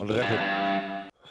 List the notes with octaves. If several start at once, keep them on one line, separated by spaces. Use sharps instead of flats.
G2
E2
G2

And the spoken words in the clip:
Und rettet mich.